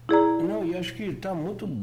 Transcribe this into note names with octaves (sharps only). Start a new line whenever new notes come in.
E4 G#4 D5 A#5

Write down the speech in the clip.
Não, e acho que está muito